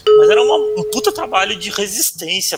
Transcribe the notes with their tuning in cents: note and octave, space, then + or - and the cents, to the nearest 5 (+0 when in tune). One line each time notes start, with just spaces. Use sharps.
G#4 +40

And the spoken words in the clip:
Mas era uma, um puta trabalho de resistência,